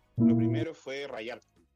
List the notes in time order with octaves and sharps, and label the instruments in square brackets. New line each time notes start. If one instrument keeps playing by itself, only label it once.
[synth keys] A#2 A#3 E4